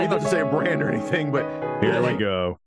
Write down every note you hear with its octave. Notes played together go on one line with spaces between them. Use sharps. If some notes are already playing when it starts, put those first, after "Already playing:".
Already playing: G#3 E5 G#5
G#3
C#5 E5
C#4
D#3
D#3
D#3
C#4 B4 D#5
B2 G#4 B4
F#3 A#4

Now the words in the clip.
mean, not to say a brand or anything, but here like, we go.